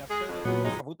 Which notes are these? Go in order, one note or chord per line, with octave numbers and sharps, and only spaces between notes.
G#3 G#4
F2
E2 A#2 F#3 B3
G#3 D#4